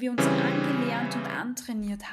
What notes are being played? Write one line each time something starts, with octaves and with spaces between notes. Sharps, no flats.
C#3 E3 G3 C4 C#4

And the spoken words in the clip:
wir uns angelernt und antrainiert